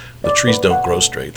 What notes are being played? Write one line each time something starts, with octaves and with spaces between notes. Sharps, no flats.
D5
B4
F#5
A4